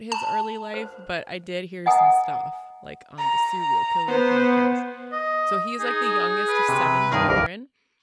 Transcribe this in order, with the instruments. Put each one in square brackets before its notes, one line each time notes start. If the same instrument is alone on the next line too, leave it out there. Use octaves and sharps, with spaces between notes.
[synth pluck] A5
[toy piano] C5
D#5 F#5 G#5 A#5 D#6
[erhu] A#5
[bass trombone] B3 [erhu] C5
[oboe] D#5
[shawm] D#4 [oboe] G#4
[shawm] B4
[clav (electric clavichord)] C3
[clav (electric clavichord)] G2 D#3 [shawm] G#4 [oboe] A#4
[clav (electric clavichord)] C2 F2 [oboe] A#4 [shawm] D6